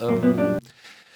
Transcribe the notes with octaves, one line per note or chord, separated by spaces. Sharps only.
F#2 A#3
F#2 B3
G3 D4